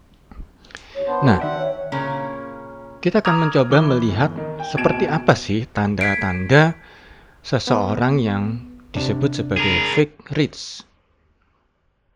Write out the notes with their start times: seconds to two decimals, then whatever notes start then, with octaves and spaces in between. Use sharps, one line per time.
0.95 D#2 C#5
1.07 B3 D4 C5
1.20 F#4
1.40 D#3 D5 E5 F#5 G5
1.58 C#5
1.92 A#2 C#3 A#3 C#4 G#4
3.25 A#5 D6 D#6 F6 G#6 F7
3.70 E3 E4 D6 G7
4.09 G1 E3
4.37 D#3
4.60 G5
4.76 D1 B2 G#6 D7 E7
6.01 G#6 B6 C7 D7
7.67 B3
8.95 C3 D4
9.57 G#4 A#4